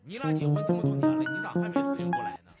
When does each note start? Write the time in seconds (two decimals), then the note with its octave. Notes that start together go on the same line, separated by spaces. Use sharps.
0.24 D#3
0.41 D3
0.56 D#5
0.69 F3
0.84 C#3
1.03 D#4
1.26 F#6
1.56 F3
1.76 C#4
1.99 F3
2.13 G#5